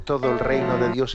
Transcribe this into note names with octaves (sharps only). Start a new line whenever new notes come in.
A3
F#3
F3
F#3